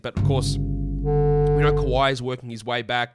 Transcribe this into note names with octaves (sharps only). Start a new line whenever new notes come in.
G1 C#3
D3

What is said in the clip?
But of course, we know Kawhi is working his way back.